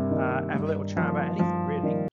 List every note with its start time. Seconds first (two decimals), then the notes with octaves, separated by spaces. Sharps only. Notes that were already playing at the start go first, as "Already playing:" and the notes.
Already playing: G2 C3 A#3
0.11 D#3 G3 A#3
0.53 G2
0.96 D#3 F3 G3 A#3
1.39 G2 F3
1.83 D#3 G3 A#3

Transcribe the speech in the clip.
uh, have a little chat about anything really.